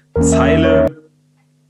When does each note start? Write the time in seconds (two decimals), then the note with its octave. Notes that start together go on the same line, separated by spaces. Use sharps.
0.16 E2 E3 A#3 C#4 A#4
0.32 E5
0.48 E5
0.64 C#5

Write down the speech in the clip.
Zeile,